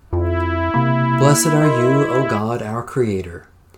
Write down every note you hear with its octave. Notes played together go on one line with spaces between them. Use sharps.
F2 E4 F4
C3 A#3 B5
A#4 D#5 C6